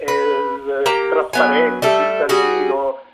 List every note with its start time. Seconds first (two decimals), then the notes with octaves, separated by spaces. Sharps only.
0.08 B4
0.86 A#3 G4 A#5
1.33 F#3 B3 G#5
1.82 G3 A3 A4
2.29 G3 F#4 G#4